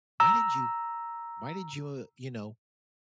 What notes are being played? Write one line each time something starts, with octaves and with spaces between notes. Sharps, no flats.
A#5 E6